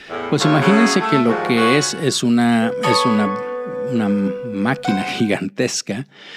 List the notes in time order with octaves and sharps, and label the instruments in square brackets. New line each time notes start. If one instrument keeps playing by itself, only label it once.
[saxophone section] E2 A2
D#2 A2 A3 F4 C5 C#5
C#3 F#3 A3 B3 C#4
A3
G#2 D#3 F3 G3 F#4
F4 F#4 G#4 B4 C#5
[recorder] B4
[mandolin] B3 A4 C#5
C5 F#5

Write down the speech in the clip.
pues imagínense que lo que es es una, es una, una máquina gigantesca,